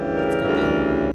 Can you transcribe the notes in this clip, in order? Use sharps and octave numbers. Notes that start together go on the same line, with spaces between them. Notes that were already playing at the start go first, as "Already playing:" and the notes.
Already playing: D2 C#3 E3 G3
A#4
D2 C#3 E3 G3